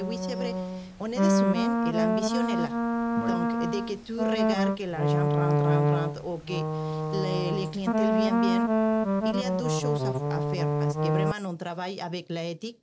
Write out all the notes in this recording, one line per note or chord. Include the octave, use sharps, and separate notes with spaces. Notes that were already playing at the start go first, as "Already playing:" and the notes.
Already playing: F#3
G3
A#3
A3
A3
A#3
A#3
A3
A3
G3
D3
D#3
A#3
A3
A#3
A3
G3
A3
G3
F#3
D#3
D3
C3
C3
D3
D3
D#3